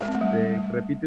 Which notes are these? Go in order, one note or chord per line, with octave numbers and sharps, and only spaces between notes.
G#3
C4
A3
G3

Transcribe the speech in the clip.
repite